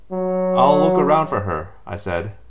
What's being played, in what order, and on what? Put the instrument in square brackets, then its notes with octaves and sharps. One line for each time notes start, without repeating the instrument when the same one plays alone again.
[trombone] F#3